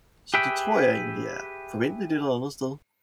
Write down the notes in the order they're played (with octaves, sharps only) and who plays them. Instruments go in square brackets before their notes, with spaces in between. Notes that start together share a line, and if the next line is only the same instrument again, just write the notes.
[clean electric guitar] G4 G#4 B4 E5 G5